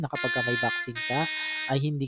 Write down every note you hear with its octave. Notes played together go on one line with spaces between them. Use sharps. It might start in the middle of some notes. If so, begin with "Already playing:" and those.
F4
D#4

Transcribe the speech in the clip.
na kapag may vaccine ka, ay hindi